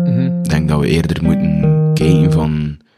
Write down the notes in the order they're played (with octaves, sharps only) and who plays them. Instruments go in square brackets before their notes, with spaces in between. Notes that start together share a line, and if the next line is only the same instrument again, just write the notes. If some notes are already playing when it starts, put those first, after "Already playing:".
Already playing: [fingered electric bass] F3
G3
D#3
D#3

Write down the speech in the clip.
Mhm. Ik denk dat we eerder moeten kijken van,